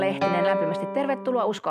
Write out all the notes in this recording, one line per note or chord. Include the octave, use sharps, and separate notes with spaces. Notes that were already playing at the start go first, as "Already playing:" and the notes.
Already playing: C#3
G3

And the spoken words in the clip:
Lehtinen lämpimästi. Tervetuloa Usko